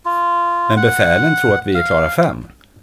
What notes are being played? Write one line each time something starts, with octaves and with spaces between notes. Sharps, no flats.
F4
F#5
F5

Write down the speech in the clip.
Men befälen tror att vi är klara fem.